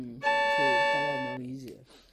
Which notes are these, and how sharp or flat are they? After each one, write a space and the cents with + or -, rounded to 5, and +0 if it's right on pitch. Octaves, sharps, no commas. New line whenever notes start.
C#5 +35 A5 +0